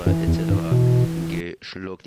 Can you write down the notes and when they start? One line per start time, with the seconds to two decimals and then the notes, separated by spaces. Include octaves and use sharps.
0.06 F#2 E3
0.27 E2
0.50 G2
0.71 B2